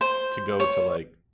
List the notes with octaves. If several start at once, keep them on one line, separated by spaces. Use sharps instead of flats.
C5
C#5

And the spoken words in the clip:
to go to like